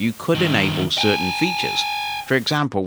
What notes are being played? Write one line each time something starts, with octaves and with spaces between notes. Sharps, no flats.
G2 D#3
G5 G#5